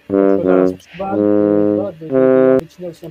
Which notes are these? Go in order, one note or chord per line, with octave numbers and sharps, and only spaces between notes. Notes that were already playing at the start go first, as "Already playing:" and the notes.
G2
F#2
G#2
C3